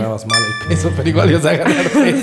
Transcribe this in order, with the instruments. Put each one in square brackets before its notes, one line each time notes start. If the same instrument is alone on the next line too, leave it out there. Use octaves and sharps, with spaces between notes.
[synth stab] D6 A6
[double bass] F#2 D#3
G#2